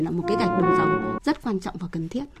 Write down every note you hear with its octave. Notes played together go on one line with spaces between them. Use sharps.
A#1 A2 F#3 F4
F#4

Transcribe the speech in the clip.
là một cái gạch đầu dòng rất quan trọng và cần thiết.